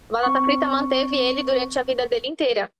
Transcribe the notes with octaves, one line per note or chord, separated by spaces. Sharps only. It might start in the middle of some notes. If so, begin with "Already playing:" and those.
C4 C#6